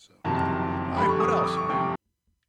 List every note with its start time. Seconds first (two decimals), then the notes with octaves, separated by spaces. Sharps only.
0.25 F#1 F2 C3 D#3 F#3 A5
0.36 A5
0.96 F2 D3 G3 B5
1.09 C#6
1.20 D#6
1.33 D#6
1.45 D6
1.57 C#6
1.68 F2 C3 F3 G5